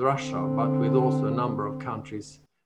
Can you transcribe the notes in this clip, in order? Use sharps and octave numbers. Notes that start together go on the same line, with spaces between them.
D3 C4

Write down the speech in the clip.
Russia, but with also a number of countries